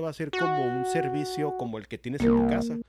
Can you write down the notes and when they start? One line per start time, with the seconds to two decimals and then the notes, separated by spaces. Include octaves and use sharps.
0.33 F#4
2.20 C2 A#3 A#4